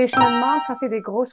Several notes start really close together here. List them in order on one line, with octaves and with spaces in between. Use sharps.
G5 E6 A#5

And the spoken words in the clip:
sais, je me demande quand c'est des grosses